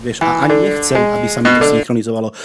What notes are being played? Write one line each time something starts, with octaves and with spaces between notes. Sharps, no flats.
E3
D3
G#3
B2
D3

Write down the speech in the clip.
Vieš, a ani nechcem, aby sa mi to synchronizovalo.